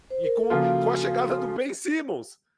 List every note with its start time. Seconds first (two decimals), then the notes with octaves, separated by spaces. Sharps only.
0.10 C5
0.24 A#4
0.37 A4
0.50 C#3 F3 A#3 F4 F#4